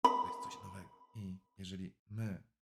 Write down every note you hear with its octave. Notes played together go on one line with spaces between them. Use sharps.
B5